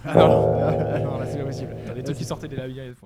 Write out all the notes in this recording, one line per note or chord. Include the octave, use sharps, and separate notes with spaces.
A1 D#2